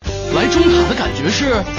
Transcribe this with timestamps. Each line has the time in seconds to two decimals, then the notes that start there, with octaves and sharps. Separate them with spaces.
0.21 F4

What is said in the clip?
来中塔的感觉是